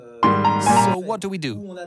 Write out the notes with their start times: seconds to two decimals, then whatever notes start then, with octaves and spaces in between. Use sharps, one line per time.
0.23 G#2 D#3 G3 C6
0.45 A#5
0.66 A#2 G3 G#5
0.76 A#5